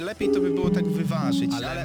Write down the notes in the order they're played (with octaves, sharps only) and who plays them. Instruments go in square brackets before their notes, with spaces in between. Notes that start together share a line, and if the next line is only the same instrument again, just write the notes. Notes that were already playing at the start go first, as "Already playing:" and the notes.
[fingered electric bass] C#4 [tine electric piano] D4 G4 G#4
[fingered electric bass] F3 G3
[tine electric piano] C#3
C#4